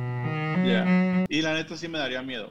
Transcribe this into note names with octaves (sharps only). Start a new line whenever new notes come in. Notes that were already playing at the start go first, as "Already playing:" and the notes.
Already playing: B2
D#3
F#3
F#3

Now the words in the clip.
Ya. Y la neta sí me daría miedo.